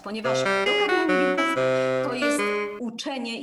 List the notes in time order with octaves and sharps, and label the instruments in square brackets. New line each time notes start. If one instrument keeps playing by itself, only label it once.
[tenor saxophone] C3
G3
G#4
F#4
F#3
E4
C3
D4
G#3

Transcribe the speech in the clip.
ponieważ dokarmianie wilków to jest uczenie